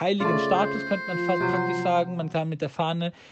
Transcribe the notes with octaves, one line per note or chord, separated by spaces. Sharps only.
C#3 A3 F4 D5
C5
F3
C3 F#3